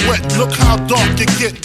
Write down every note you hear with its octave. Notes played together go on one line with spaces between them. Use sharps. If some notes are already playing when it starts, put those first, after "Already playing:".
C#3
C3
B2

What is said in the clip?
wet. Look how dark you get